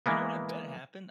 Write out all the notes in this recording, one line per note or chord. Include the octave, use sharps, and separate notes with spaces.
E3 G#3 A#3 B3